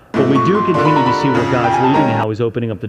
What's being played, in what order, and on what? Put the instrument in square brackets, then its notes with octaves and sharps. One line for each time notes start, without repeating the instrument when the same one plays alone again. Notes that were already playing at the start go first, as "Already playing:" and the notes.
[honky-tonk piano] G#2 F3 A3 C4
[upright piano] C#6
C6
[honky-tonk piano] D3 F3 A#3 D4 [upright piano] C6
[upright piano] B5
A#5
B5
[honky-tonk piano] F2 C#3 F3
[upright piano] G5
G#5
A5
[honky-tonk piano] D#3 G#3 C#4 [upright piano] A#5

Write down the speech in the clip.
But we do continue to see where God's leading and how He's opening up the